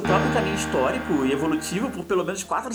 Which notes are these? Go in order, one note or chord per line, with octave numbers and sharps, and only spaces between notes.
D#2 D#3